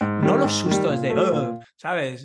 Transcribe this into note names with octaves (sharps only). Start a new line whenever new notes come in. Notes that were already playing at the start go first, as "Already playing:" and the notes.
G#2
D#3 G3
G#2
D#3
G3
A#2
F#3 A3
A#2